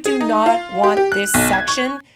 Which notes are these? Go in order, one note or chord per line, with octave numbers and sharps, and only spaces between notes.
G#4
D#4
F4
G4
G4
F#6
B1
G#6
C#6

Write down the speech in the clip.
do not want this section